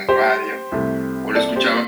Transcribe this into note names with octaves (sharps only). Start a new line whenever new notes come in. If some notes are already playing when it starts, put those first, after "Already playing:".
Already playing: G3
G4 C5
C2 C3 A3
A4 D5
G4 C5